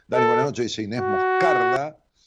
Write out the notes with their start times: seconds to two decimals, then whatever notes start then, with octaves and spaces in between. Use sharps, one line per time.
0.14 A4
0.97 F#4